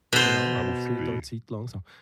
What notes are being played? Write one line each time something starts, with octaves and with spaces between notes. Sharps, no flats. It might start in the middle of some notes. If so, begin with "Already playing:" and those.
B2 C5